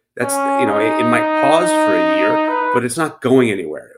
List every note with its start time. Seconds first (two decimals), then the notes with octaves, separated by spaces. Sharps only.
0.21 C#4
0.66 D#4
1.57 D#4
2.49 B4